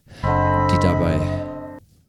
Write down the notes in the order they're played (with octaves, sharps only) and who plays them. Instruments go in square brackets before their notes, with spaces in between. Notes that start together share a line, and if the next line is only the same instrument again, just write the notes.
[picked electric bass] F#1 [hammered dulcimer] D3 C4 [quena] D#5 [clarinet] B5